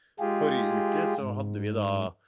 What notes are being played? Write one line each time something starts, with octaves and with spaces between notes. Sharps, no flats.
G#3 F4 G4 G#4
G#2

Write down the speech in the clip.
Forrige uke så hadde vi da